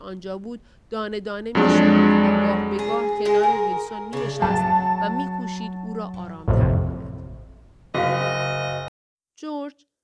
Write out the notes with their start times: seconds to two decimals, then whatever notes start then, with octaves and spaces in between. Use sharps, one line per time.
1.55 F2 F#3 G#3 D4
2.79 G#4
3.25 G#3 G#4 D#5
3.43 A#4
4.13 C#3 D4
4.42 F#3 A5
6.48 A1 F2 A2 C3
7.95 F#1 F#4 D#5 F5